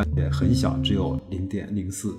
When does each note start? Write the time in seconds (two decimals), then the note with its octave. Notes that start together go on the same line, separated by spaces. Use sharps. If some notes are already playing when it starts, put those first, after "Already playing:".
Already playing: D#2
0.13 C#3
0.42 C4